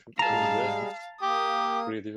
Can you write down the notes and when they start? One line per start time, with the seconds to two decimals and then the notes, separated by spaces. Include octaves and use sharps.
0.19 G3 G#3 G#4 F5 A5 A#5
1.22 A#3 G4 D#6